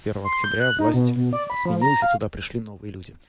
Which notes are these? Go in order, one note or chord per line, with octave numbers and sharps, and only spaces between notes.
C6
G6
F#6
D#4
B2
B2
D5
B5
F3
A#5
F5